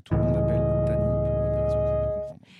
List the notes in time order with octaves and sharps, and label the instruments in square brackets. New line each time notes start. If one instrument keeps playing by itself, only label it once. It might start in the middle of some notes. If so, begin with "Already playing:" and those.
[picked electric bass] C#2 A2 E3 [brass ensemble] G#4 D#5